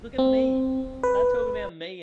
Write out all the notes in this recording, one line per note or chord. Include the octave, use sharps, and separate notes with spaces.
C4
B4